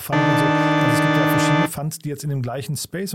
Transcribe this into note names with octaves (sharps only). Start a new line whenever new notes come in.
D#3 D4 A5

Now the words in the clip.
Fund und so, also es gibt ja verschiedene Funds, die jetzt in dem gleichen Space